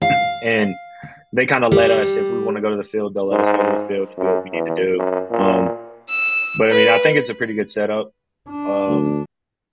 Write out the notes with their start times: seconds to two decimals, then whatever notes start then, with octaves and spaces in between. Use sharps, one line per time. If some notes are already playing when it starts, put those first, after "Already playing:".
0.02 F5
1.71 G3
3.31 G#2
4.17 F#2
4.52 E2
4.97 F#2
5.30 A#2
6.09 E6
6.71 B4
8.50 D4
8.88 D2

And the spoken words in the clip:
and they kind of let us if we want to go to the field, they'll let us go to the field and do what we need to do. Um, but I mean, I think it's a pretty good setup. Um,